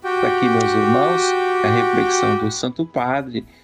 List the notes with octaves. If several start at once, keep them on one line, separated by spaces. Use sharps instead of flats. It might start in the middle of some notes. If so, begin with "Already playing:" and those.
F#4 G4 G5